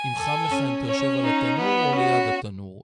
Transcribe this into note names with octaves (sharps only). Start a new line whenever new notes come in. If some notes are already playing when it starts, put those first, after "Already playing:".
Already playing: G#5
A4
C#4
C#4 C#5
D#4
B3
C#4 F#4